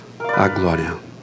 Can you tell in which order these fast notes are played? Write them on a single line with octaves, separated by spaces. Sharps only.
A#4 F5 D5 B4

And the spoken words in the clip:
a glória.